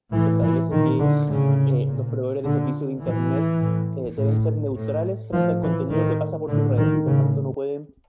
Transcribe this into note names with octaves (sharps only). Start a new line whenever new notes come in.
A2 E3
E3
A#2 D#3
D3
A2 C#3
A#2
A#2 D3
A2 E3
A2
A2
A2
A2 F3
E3
A2 D#3
A2 D3
D#3
A2 C#3